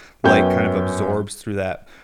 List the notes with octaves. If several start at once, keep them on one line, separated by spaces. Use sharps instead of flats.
F#2 B3 C#4 G5 G6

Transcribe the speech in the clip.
light kind of absorbs through that